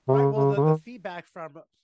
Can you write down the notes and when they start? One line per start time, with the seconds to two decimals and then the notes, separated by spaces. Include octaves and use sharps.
0.09 C3
0.14 C#3
0.36 C#3
0.57 C#3
0.64 D#3